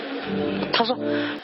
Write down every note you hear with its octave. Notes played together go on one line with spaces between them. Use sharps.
A1 G2 D3 G3
A2 F3 A3 D4